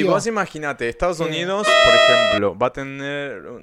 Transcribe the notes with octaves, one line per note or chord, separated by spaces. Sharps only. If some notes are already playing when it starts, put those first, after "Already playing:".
D#5 E5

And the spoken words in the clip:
Y vos imagínate, Estados Unidos, por ejemplo, va a tener,